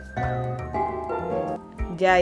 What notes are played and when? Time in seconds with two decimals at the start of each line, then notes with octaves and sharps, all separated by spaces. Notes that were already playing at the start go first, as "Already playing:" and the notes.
0.17 B2 C4 D#5 F5 F#5
0.74 C#4 F#4 G4 E5 G#5
1.09 F4 A#4 B4 A5
1.30 D#2 C#5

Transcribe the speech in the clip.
Ya,